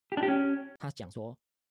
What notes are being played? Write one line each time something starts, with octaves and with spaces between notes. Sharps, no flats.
G4
D4
G4
C#4